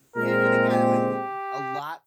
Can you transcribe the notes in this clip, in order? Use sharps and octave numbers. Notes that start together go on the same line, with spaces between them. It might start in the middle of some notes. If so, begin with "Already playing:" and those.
A#2 G#3 C4 A#4
G4